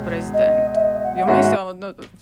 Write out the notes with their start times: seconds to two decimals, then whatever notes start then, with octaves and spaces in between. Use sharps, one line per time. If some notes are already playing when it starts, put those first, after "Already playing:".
Already playing: C#2 B2 G#3 C#4
0.34 D#5
0.75 E5
0.81 D#5
1.04 F#5
1.17 F#5
1.27 G#2 D#3 G#3 C#4 F#4 E5